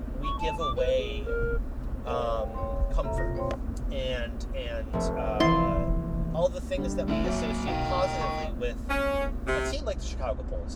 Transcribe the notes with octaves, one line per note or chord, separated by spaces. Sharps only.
C#6
A5
D6
B4
G#4
A#4
A4 A#4 C#5 F5
G5
C#5 G5 C6
E2 G2 C3 A4 E5 A#5
B2 F4 A#6
C5 C#5 G5 C6
F1 C3 A3
E3 E4 C6 A6
D3 G3
D3 E3 A3 D5 E5
F#3 A#3 F#4 E5
B2 D#3 D#5 F5 G5
C#6
C#4
C3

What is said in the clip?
we give away um, comfort and and uh, all the things that we associate positively with a team like the Chicago Bulls.